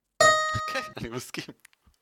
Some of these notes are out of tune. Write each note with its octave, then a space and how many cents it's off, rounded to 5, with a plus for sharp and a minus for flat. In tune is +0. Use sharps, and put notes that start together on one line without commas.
D#5 +5